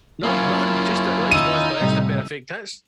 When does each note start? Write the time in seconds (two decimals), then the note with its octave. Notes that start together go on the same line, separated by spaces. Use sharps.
0.23 F#3 A#3 C#4 E4 F4
1.31 D#2 D#4 E6 D#7
1.81 F2 A2 C3 G3